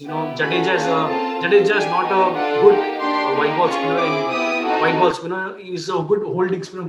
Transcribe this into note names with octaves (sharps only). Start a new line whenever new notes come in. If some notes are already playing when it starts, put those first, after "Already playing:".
B3 E4 G4
A3 C#4 F#4 A4 B5
A#3 C#4 F4 G#4 A5
C4 F4 A4 A5
C4 F4 A4
D4 G4 G#5
B3 D#4 G4
D4 F4 A4 F#5
A#3 D#4 G4
D4 G4 C6
A#3 D#4 G4
C#4 F4 G#4 C#6
C4 E4 G#4 D6
B3 E4 G4 D#6
C4 D#4 F#4 A4